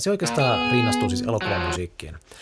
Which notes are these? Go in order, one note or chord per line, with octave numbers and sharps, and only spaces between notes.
A#2
B3 G#4
F3 F#3